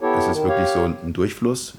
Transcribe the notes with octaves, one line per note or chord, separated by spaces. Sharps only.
B3 E4 G4 A4 C#5
D#3
G4 C#5 F5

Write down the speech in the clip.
Es ist wirklich so ein Durchfluss.